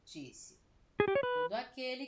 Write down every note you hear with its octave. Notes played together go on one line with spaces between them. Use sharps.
G#4
G4
C#5
B4